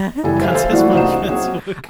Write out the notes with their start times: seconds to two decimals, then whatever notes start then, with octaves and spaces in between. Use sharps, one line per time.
0.23 F#1 E3 G3 A4 G#5
0.42 C5 E5 F5 G#5
0.54 A4 C5 F5
0.70 E3 G3 A3 D4 F4 F#4
0.94 C2 D#4 F#4 C5 D#5 E7
1.27 F#3 A#3 C4 D#4 G#4 C#5